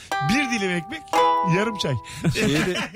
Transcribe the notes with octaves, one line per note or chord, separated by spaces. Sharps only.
G4
E3 G#4 B4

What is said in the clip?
Bir dilim ekmek. Yarım çay. Şeyde